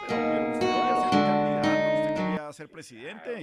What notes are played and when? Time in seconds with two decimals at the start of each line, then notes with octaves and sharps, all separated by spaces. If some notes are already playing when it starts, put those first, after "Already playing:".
Already playing: G#4
0.09 B2 A#3 D#4
0.61 F#4
1.12 D3 G#3 D4
1.63 D#4
2.16 D#3 F#3 D4